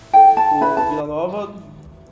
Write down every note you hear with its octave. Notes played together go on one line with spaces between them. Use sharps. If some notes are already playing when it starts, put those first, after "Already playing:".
E4 A4 G5
A5
E4 B4 B5
A5